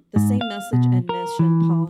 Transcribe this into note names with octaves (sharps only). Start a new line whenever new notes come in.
G#2
F5
B2
A#4
E3